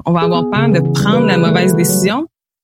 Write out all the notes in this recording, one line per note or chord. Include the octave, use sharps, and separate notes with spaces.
G#4
B3
C#3
E3
C#3
G3
B4
G#4
A3
F#4
G3
F#3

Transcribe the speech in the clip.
on va avoir peur de prendre la mauvaise décision,